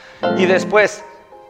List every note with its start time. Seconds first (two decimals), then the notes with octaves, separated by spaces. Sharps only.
0.23 A#2 F3 G#3 A3 C4 A4 C5 F5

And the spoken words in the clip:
Y después,